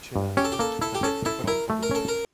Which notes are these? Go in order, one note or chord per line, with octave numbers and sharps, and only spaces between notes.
G2
C#4 G4
A4
G4
A#3 A4
E4 A4
G4
C#4 A4
E4 A4
E4 A#4
A3
A#4
C#4 A4
A#4